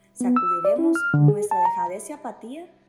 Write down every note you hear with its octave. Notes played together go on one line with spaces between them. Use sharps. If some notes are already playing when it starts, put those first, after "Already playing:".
B3
E6
D5
E4
F6
D3
G#4
A5
A#5